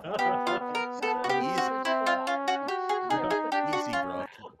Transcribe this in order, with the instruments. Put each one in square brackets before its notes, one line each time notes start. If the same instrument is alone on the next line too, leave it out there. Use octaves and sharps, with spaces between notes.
[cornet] B3 [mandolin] G4
[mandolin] F4
[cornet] B3
[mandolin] A#4
[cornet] B3 [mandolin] A4
[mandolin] F#4
G4
[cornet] C4
[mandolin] F#4
[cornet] C4 [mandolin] E4
[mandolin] F4
[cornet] C#4 [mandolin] F4
[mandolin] F#4
[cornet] F#4 [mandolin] G4
[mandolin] G#4
[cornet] D#4 [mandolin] G#4
[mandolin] G#4
[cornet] D4 [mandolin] G4
[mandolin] F#4
[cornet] C#4 [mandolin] F4